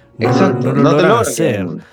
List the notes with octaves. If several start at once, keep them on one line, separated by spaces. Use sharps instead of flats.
A#2 C#3 B3 C4 F#4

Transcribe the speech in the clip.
No, lo- Exacto, no lo no te logran logra hacer.